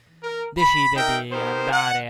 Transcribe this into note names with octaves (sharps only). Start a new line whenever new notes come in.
A#4
B5
D#4 A#4 E5 G5
B3 D#4 G4 A#4 C5
F#5